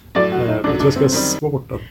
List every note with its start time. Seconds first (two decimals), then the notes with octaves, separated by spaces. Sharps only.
0.15 A2 F#3 A3 D5
0.32 F#4
0.48 D#4
0.64 F#2 D4
0.67 D3 F#3
0.80 D4
0.96 C4
1.12 F#2 D#3 G3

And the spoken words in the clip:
Eh, jag tror det ska vara svårt att...